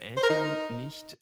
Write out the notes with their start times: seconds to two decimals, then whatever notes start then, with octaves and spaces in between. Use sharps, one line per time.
0.17 C5
0.23 A#4
0.30 D#4